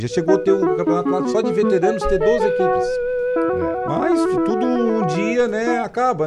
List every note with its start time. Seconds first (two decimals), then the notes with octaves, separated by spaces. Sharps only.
0.09 B4
0.28 D#4 B4
0.47 E4 B4
0.62 E4
0.66 F#4 A4
0.86 D#4 G#4
1.05 C#4 G#4
1.20 C#4
1.24 B3 F#4
1.43 B3 A4
1.62 A3 B4
1.82 F#4 C#5
2.01 G#4 C#5
2.20 A4 D#5
2.40 A4 B4
2.59 F#4
3.36 E4
3.49 F#4
3.61 E4
3.74 F#4
3.88 E4
4.00 F#4
4.12 E4 A4
4.25 F#4
4.32 B4
4.37 E4
4.50 F#4 A4
4.63 E4
4.71 F#4 B4
4.89 E4
5.02 F#4
5.15 E4
5.67 E4 F#5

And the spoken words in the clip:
já chegou a ter um campeonato lá só de veteranos, ter 12 equipes. É. Mas tudo um dia, né, acaba,